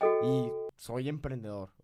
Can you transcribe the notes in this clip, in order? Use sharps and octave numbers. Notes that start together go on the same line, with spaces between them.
F#4 A4 D#5 G5